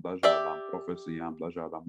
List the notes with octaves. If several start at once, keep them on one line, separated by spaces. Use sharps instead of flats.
G4 D5 E5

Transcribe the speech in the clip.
dažādām profesijām, dažādām